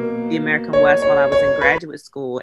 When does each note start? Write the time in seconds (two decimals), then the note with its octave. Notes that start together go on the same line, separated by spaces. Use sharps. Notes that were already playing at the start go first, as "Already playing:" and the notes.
Already playing: B2 A#3
0.73 C#5
1.02 C#5
1.32 C#5
1.61 B4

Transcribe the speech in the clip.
the American West while I was in graduate school.